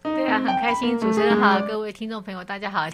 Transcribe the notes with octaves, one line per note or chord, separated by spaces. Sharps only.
D#4
C4
G5
B5
A#3
A3
G#4
G#3
D5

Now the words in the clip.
对啊，很开心。主持人好，各位听众朋友，大家好。